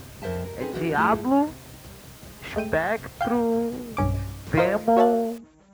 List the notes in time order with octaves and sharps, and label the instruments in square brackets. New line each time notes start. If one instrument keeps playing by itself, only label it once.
[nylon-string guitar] F2 A#4 C5 E5 A5
A#4
C4 C#4 D#4 G#4 A4 B4
E3 C#4 F#4
A2 A3 E4 F4 G#4
[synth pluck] G#3 A3 G5 D#7
F5 G5 G6
B1 G2 C#4 D6
F4 A#4 C5 D#5
F#4 C#5 E5 A5 F#6